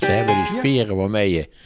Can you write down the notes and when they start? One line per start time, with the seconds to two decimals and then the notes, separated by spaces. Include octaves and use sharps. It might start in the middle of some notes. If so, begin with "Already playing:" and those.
0.02 G3 G4
0.28 G#3 G#4